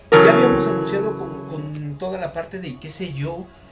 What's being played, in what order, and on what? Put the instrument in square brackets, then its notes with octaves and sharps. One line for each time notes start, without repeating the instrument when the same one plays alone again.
[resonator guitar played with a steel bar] C#3 E3 F#3 A4 A#4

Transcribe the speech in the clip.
Ya habíamos anunciado con, toda la parte de qué sé yo.